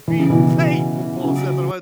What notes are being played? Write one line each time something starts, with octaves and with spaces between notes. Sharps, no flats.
E3
C#3
B2 E3
C#3 F#3